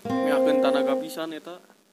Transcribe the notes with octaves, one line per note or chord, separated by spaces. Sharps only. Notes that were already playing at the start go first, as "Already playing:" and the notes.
A#3 C4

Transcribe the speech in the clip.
meyakeun tenaga pisan eta.